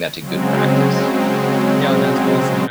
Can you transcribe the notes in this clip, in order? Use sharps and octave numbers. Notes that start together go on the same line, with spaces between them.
C#3 F#3 G#3 C4